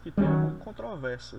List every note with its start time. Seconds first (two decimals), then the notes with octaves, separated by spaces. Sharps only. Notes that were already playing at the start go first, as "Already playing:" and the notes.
0.17 G3
0.21 C#4
0.24 D#3
0.27 F#3